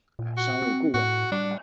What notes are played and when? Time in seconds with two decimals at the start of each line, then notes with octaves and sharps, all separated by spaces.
0.19 A#2
0.37 F#4
0.62 C4
0.94 A2 F#4
1.32 G3 D4